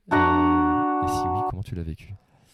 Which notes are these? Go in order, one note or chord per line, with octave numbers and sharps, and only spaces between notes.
D4 F#4 F#5 A#5